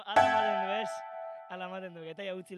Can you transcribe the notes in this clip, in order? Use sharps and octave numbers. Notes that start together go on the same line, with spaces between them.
E5 F#5 G5 A5 G#6